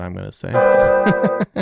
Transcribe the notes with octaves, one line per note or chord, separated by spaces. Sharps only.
A#2 G3 B3 C5